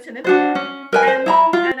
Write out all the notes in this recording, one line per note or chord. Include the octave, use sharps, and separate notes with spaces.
D4 F#4 C5
C#4
A#4 B4 G#5
C5
E4 A#5 B5
F4